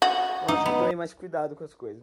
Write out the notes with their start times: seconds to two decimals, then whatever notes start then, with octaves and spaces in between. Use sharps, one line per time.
0.02 F#4
0.48 D#4
0.66 B3